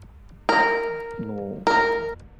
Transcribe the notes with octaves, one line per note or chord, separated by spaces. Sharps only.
A#4
A#4